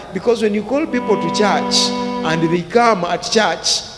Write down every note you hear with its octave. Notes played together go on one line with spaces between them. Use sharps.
G3 B3